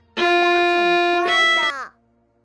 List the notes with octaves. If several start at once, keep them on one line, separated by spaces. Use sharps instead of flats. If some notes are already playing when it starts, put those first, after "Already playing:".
F4
E5